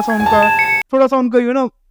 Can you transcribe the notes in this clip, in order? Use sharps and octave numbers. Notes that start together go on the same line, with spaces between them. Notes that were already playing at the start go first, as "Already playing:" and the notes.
Already playing: G#5
G#6
G#5
A5 G#6
E7
C#7